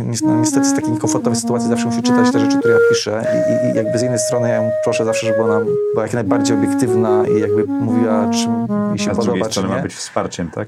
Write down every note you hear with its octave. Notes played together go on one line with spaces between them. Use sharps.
D#4
C#4
D#4
D#4
A#3
A#3
B3
C#4
A#4
D#5
C#5
D#5
C#5
C#5
A#4
G#4
C#4
F#4
F#4
G#4
A#4
G#4
C#4
B3
A#3
G#3
G#3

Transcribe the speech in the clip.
no, niestety z takiej niekomfortowej sytuacji zawsze musi czytać te rzeczy, które ja piszę i, i, jakby z jednej strony ja ją proszę zawsze, żeby ona była jak najbardziej obiektywna i jakby mówiła, czy mi się a podoba, czy nie. ma być wsparciem, tak?